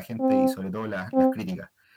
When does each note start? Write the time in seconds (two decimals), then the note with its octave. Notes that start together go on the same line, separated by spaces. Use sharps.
0.20 C4
1.14 C4